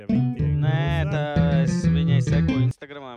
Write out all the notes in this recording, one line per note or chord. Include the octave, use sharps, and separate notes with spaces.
A3
C3 B3
E2 D3
C3
E2
D3
E2 E3
E3
C3
F3
E2 E3
B2
D3
E2 E3
C4
B2